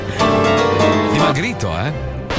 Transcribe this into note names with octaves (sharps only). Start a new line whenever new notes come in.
F#2 C3 A3 D4
E5 F5 A5 A#5
A#3 F4 F#4 B4 G#5
G#3 A3 D#4 E4 F#4 E5
G#3
C4 D4 E4 F4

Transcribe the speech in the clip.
Dimagrito, eh?